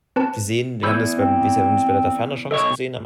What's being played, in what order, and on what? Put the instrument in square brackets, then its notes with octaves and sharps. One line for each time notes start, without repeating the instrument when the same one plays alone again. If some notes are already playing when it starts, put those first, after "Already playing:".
[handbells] C4 B4 A5
[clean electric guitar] E2 E3 [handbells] B5 E6 G6
[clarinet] C4
[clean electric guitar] B1 C#5 [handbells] A4 D#5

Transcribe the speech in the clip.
wir sehen, wir haben das, beim, wir haben das bei der Taferner Chance gesehen am